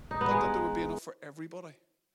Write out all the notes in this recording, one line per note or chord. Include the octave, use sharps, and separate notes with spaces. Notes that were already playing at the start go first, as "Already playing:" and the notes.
D#4
B3
G#3